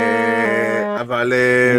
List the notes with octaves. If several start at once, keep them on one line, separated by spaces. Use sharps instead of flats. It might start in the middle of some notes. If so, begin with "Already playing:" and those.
Already playing: A#3
G#3